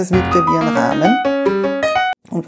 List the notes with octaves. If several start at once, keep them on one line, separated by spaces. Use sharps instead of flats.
F1
D#6
B5
A#3
C#4
D#4
F#5
C#4
G3
C#4
D#5
F#5